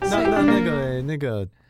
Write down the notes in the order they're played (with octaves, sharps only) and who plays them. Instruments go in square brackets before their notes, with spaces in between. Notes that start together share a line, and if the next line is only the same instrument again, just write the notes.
[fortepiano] G4
E4
G4
D4
A#3